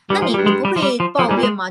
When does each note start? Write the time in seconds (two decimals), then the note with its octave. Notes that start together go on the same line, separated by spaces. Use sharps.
0.10 G2 G3
0.19 G#2
0.22 F3
0.28 A#2
0.34 G3
0.38 G2
0.46 G#3
0.65 G3
0.76 F3
0.82 G3
1.00 F3
1.18 F2 F3
1.28 G#2
1.31 G3
1.37 A#2
1.43 G#3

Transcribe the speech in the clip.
那你你不会抱怨吗？